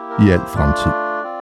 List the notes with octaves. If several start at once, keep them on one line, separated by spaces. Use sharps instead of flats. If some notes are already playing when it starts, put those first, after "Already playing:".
Already playing: A#3 E4 G4
A#4
C5
A3 D4 F4 D5
C4 F4